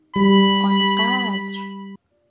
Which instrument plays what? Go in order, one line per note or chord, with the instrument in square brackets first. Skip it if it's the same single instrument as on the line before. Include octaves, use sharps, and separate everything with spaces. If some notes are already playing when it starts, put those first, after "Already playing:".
[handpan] G3 [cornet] B5